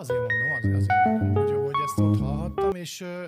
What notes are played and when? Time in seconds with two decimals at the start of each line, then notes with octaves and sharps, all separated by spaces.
0.10 B4
0.30 A#6
0.64 G2
0.90 F#5
1.06 A3
1.21 G2
1.36 G#4
1.74 C#6
1.98 G#2
2.19 C#2
2.58 G4